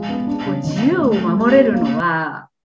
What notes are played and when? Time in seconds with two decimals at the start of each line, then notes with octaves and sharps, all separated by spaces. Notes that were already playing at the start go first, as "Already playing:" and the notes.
Already playing: F3 G#3
0.09 B3
0.27 D4
0.46 C#3
0.64 D#3
0.82 C4
1.00 A3
1.18 A3
1.36 G3
1.55 B3
1.73 A#3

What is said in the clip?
こう自由を守れるのは、